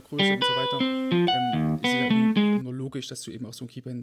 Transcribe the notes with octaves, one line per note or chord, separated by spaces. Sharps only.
G3
B4
C4
F3
F#5
D#2
B3
A3
G#3